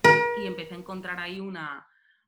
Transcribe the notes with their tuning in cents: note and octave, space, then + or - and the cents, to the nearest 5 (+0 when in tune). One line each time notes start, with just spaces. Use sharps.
A#4 +40